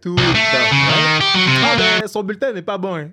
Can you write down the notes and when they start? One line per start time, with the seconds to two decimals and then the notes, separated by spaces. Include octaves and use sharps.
0.18 C2
0.35 A3
0.72 C#3
0.89 D#3
1.21 G4
1.34 F#3
1.47 C3
1.62 A#3
1.78 F#3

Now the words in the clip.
Tout le temps. Right? Ah, mais son bulletin n'est pas bon, hein.